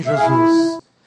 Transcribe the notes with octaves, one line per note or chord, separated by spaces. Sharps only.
E5
F5
G#4
E4